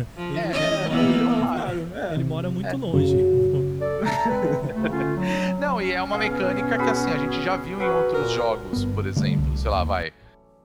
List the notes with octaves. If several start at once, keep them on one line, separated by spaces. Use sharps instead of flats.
F3
C#4 D#5
E3 A#3 B3
C3
F#2 C#3 F#3
A4 D5
E5 A5 A#5
G#3 C4 B4
D2 C#3 A3
D3 A3 C#4 F4
F#3
C#4
B2 B3 G#4 F5
F#4 G#4 B5
F#3 C#4 B4
A#2 A#4
G1 B3
D3 G3 A3 D4
C2
D#2